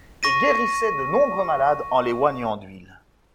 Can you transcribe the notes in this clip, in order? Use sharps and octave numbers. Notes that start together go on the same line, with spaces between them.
C#6 A#6 D#7